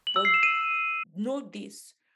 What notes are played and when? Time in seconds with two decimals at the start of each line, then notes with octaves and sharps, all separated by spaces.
0.07 F#7
0.16 E6
0.25 C7
0.34 E7
0.43 D#7